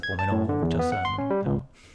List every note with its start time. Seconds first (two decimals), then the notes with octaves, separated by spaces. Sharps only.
0.03 G#6
0.19 A5
0.32 A2
0.49 D3
0.62 E2
0.79 B3
0.92 F#5
1.05 C6
1.18 C#4
1.30 G3
1.46 C#2